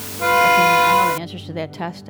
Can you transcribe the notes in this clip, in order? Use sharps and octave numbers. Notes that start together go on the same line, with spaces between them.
F4 B4